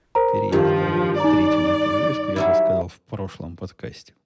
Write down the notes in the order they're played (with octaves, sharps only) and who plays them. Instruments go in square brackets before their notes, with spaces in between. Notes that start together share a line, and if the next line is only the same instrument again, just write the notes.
[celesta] A#4 C5 A#5
[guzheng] G2 D#3 [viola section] F3 [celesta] F4 G4
[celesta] D#4 A#5 [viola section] D5
[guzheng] F#3 G3 E4